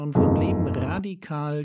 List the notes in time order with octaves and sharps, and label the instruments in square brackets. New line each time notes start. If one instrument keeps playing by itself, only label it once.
[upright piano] G1 F2 D#3 G#3 D#4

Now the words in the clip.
unserem Leben radikal